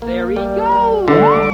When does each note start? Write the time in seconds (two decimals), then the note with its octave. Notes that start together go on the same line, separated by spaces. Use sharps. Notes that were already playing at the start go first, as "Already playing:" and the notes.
0.02 A#3
0.36 G3
0.72 G3
1.08 D3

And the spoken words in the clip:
There he goes.